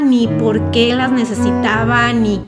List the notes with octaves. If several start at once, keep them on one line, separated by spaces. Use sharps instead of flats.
A2 D#3
F#2
B2 G3
F#2 B3
C#2 A#2
B1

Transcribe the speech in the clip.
ni por qué las necesitaba, ni